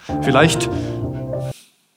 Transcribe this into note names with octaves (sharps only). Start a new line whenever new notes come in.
D2 D3 G5
F5
G4
C2 A#2 A#4
F4
A#1 A#2 D4
F4
C2 C3
C5
C5
C3 D5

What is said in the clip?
Vielleicht